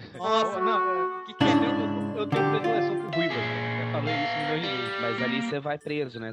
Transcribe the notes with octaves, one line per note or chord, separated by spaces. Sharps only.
A3
F#4
G#2 C#3 D4 E4
D3 G4
F4
E5
A#2 G#4
B3 F5
G3
A#3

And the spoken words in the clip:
Nossa, não, é, que que eu, é tenho, eu, tenho, eu tenho predileção por ruivas, velho. Já falei isso milhões de vezes. Mas ali você vai preso, né?